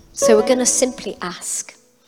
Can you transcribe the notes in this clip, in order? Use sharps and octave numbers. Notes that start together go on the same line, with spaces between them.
C#5
D5
B3
D#4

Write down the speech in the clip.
So we're going to simply ask.